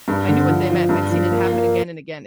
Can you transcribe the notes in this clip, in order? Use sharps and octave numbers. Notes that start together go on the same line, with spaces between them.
G2
D3
F3
F3
G2
F3
A#3
A#3